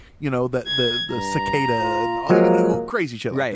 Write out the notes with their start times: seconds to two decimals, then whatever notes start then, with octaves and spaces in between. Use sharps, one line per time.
0.67 G#6
1.12 G2 A#5
1.79 F4
2.29 F3 F#3 G#3 A#3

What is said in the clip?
you know, the, the, the cicada and all, you know, crazy shit like right.